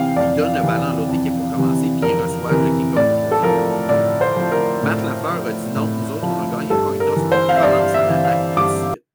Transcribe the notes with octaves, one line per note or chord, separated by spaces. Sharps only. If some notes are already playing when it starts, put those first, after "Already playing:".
Already playing: C3 E3 F5 G5
F2 D5
C3 E3
F2
C3 E3
F2 A#4
C3 E3 A#4
A2 D5
A4
F3 A#4
A2 D5
C5
F3
A#4
A2
F3
A2
F3
G2 A4
A#4
E3
C5
F5
E5
G2 D5
E5
E3
F5
G2 D6